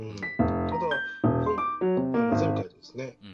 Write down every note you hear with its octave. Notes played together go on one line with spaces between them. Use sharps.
B6
F1
A#5
G6
E1
C6
D6
F#3
C3
A#3
G#1